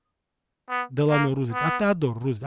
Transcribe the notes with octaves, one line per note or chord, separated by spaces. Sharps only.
B3
A#3
B3